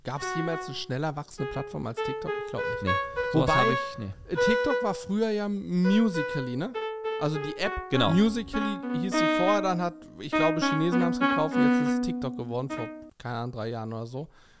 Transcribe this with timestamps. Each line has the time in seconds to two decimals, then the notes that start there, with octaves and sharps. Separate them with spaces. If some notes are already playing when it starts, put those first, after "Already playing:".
0.19 F#4
1.38 G#4
1.97 A4
2.27 G#4
2.58 B4
2.87 C#5
3.16 B4
3.47 C#5
4.36 B4
5.85 B4
6.15 B4
6.74 A4
7.04 A4
7.34 G#4
7.64 F#4
7.94 C#4
8.53 C#4
8.83 B3
9.13 D#4
10.33 D#4
10.62 C#4
10.92 B3
11.21 C#4
11.52 B3
12.70 D#4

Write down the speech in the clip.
Gab es jemals eine schneller wachsende Plattform als TikTok? Ich glaube nicht. Nee. Wobei, ich, nee. TikTok war früher ja Musically, ne? Also die App genau. Musical.ly hieß sie vorher, dann hat, ich glaube, Chinesen haben es gekauft und jetzt ist es TikTok geworden, vor, keine Ahnung, drei Jahren oder so.